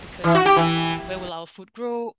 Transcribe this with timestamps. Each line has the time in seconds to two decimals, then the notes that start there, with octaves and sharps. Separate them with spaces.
0.24 E3
0.35 F#4
0.46 G4
0.56 E3